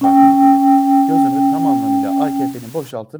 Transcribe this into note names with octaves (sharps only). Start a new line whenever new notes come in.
C#4 G5